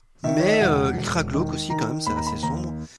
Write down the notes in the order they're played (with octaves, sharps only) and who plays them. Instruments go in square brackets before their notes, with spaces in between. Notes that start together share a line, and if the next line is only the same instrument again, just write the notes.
[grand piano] D#3 E5
C#5
D#5
E5
E1 F#5
E1
D#3
D#3 A#5
D#2 B5
A#5
B5
D#2 A#5